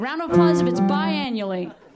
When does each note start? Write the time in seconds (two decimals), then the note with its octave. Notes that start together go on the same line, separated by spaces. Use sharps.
0.29 F3
0.74 G3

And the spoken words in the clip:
Round of applause if it's biannually.